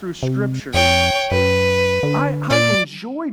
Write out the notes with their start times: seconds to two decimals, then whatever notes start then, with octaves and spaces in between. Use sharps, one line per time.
0.23 C3
0.74 F2 C#5 G5
1.31 F#2 B4
2.03 D3
2.50 A#2 D5